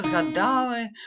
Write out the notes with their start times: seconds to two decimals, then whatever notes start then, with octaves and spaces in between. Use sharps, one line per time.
0.04 D#4